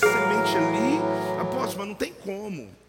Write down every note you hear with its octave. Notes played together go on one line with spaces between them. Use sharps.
A2 E3 F#3 G#4 A#4 F5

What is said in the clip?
semente ali, apóstolo, mas não tem como.